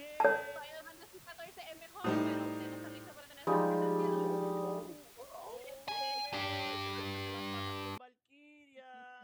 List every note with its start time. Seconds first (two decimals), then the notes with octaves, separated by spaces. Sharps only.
0.20 C#5 A5
2.04 A2 G3 D#4 C5 D#6
3.47 F3 G3 G#3 D#4
5.88 G#5
6.33 D4 G4